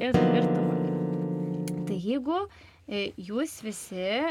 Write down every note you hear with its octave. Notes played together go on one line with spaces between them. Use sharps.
D3 F3 F#3 A#3 B3 D#4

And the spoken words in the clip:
Ir, ir tu manai. Tai jeigu e, jūs visi